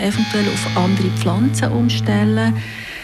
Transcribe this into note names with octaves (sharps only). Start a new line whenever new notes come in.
A2 G#5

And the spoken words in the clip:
eventuell auf andere Pflanzen umstellen.